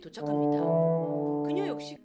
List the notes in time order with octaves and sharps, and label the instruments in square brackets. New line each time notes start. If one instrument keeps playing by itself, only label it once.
[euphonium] D3
E3
D3